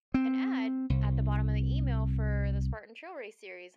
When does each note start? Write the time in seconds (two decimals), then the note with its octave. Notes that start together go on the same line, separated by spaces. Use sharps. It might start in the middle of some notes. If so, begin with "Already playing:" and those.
0.14 C4
0.90 C2